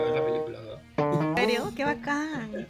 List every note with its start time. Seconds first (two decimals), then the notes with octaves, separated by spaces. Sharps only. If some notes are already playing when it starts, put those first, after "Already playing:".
Already playing: A#2 D#3
0.98 D3
1.20 D#3
1.42 A3
1.64 A#3
1.85 D#3 A#3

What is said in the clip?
ver la película, ¿no? ¿En serio? ¡Qué bacán!